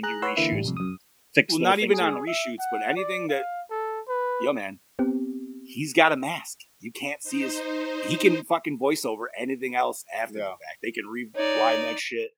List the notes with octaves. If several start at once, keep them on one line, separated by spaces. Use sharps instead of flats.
G#4 A#5 F#6
B4 C#5 F#5 C6 E6
D3 E3 A#3 E4 C7
A1 G3
C2 F2
F#2 D#6
G#4
E5
F#5
D5
F5
A4
B4
B3 C4 G4
D#4 C5
D#4 C#5 D5